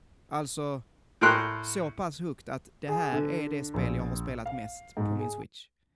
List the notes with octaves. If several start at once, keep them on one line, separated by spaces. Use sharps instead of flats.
A2 A#4 G5 C6 F#6
G#4
D3
A#1
F5
G#2
G#4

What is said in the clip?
Alltså, så pass hooked att det här är det spel jag har spelat mest på min Switch.